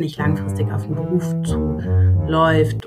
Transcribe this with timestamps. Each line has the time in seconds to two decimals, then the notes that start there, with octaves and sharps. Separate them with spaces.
0.18 G2
0.60 G#2
0.94 E3
1.46 D#2
1.82 F#2
2.19 D#2
2.49 A1